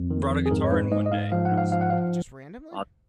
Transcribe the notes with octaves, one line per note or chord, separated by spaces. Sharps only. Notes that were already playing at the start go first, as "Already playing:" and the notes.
Already playing: F2
D#3
F2
G#4
G#2 A#4
C#5
G#2 B4
G#2 D#5
D#5
G#2 F5
F3 F5
F#5
G#2
F5
F3 F5
F#5
F3 F5